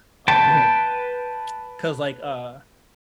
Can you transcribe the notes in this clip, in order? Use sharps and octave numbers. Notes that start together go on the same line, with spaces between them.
B4 G5 A5